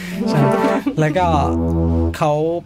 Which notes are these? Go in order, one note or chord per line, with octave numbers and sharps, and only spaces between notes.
G3 A3
E2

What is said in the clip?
ใช่แล้วก็เขา